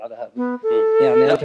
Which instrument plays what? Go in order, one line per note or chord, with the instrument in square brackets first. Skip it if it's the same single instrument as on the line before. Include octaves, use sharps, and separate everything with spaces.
[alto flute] B3
A4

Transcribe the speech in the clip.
على هذا. يعني لا أنت